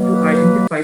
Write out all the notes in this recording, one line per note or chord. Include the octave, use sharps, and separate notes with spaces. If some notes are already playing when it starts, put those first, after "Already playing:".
Already playing: B2 F#3 A#3
B4
B4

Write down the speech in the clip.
to identify